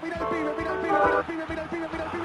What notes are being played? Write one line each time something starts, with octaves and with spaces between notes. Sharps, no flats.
A3 C5 E5
F#4
D4 G4
A#4 B4 E5